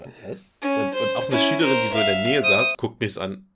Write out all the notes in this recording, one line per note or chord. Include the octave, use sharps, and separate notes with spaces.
C#4
C5
C#4 E4
A#4 C5
E5 F5
C5 D#6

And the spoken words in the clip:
was? Und, und auch eine Schülerin, die so in der Nähe saß, guckt mich so an,